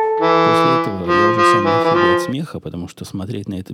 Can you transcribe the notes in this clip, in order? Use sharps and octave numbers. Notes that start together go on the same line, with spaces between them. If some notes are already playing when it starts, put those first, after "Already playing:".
Already playing: A4
E3
F3
F3
E3
E3
F3